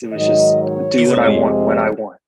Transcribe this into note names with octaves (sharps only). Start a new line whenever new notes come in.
G#2 D#3 F#3 D#5
C#5
F2 C3 F3 G#3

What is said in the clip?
It was just do what I want when I want.